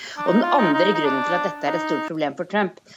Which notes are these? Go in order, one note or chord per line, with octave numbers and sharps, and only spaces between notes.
D4
D#4
F4
D#4
D#4
D#4
D4
D#4